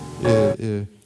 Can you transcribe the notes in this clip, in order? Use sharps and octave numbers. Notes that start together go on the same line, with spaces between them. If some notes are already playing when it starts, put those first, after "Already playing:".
Already playing: E1 D2 D3
E1 D2 D3 C#5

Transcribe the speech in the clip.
Äh, äh,